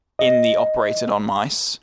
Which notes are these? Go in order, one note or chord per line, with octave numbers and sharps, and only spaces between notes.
D#5